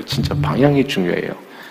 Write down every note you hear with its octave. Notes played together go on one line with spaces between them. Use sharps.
C#3
F2
D3